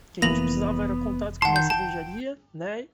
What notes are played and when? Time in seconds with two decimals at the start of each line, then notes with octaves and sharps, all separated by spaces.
0.22 F1 E3 A#3 B3 A#6 F7 F#7
1.42 D#3 F#5 A5 C6
1.56 G6
1.70 G5 A5